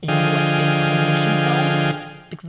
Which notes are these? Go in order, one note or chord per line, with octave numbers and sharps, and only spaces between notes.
D3 F3 G#4 D#5 F5 G5